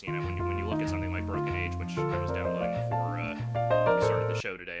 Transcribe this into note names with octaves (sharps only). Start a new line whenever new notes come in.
D#3 F4
F2
F2 F4
A3
D#3 D#4
F2
F2
A3
D3 F4
F2
C4
F3
D3 F4 A4
F2 A4 C5
C4 A#4 D5
F3 C5 D#5
A3 D5 F5
A#2
A#2 F5 A5
D4
A3
A#2
A#2 D5 F5
D4 C5 D#5
F3 A#4 D5
A2 A4 C5
A2